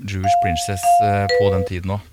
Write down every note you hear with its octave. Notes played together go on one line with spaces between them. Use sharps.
F5
F5
B4